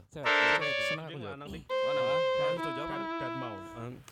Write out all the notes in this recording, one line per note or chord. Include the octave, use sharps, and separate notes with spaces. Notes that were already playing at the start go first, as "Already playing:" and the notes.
D4 A4 A#4 C5 E5
C#5 D5
C5
E4